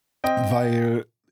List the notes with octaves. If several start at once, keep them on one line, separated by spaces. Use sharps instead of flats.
C4 D#5 G5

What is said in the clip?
weil